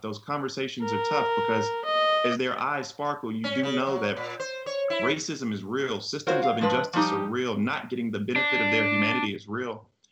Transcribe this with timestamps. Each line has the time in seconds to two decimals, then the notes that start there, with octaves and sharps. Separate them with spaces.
0.83 A#4
1.85 D#5
3.44 C#4
3.63 C#3
3.87 F#3
4.17 A#2
4.40 C5
4.66 C#5
4.90 E4
6.27 F4 F#4 A#4 C5 C#5
6.43 F5
6.61 F3 G#3 D4 B4
6.93 F3 G3 D#4 G4
8.36 D4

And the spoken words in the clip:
Those conversations are tough because as their eyes sparkle, you do know that racism is real. Systems of injustice are real. Not getting the benefit of their humanity is real.